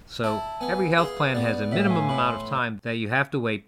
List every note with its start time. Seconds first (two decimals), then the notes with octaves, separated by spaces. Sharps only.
0.24 E4 A5
0.60 B3 G#5
0.98 G#4 F5
1.34 B3 D5
1.72 A2 E5
1.85 F5
1.91 G#5
2.09 A2 B5
2.28 C6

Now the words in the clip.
So Every health plan has a minimum amount of time that you have to wait